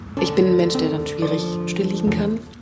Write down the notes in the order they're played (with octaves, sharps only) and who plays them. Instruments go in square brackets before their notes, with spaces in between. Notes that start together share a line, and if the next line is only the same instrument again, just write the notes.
[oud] D3 [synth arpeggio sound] C#4 A4
[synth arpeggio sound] C4
[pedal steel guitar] F3 [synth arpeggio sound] D5
[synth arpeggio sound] E2 C#3 A3